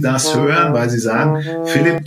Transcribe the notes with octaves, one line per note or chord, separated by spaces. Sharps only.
D#3
D3
D#3
E3